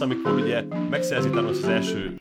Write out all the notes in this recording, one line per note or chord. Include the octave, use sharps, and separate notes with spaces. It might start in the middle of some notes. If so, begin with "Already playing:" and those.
Already playing: C4
E4
D#3 G3 B3 D4 G#4
A4
F3 A#3 D4
C5
D3 G3 C4 G4
F4
F#4
F#3 A#3 C#4 G4
A4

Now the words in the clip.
amikor ugye megszerzi Thanos az első